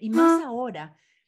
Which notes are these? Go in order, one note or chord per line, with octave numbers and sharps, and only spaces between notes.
E4